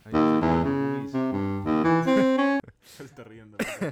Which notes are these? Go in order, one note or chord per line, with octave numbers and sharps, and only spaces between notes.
D#2
E2
C#3
C3
G2
D#2
E3
C4
C#4